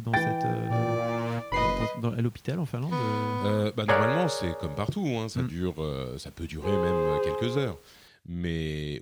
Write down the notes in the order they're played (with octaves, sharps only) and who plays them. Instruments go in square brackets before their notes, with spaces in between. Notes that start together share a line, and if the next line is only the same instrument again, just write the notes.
[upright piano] E3 A6 [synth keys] G5
[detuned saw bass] A#2 [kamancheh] D5
[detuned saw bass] F#1 [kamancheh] B4 D#5 [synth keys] B5 C7
[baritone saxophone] B3
[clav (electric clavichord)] G#4 A#4 C#5 D5 F#5 G#5
[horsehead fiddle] G#4 C5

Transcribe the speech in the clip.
dans cette, dans, dans- dans- à l'hôpital en Finlande euh Euh, bah normalement c'est comme partout, hein, ça Mm. dure, euh, ça peut durer même quelques heures, mais